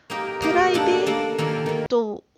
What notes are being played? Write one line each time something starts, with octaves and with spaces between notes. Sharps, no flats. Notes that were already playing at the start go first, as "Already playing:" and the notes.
A#3 D#4 G4 A#4
A#3 D#4 G4 A#4
A#3 D4 A4
A#3 D4 A4
D#3 A#3 F4 A4 D5
D#3 A#3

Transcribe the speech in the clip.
プライベート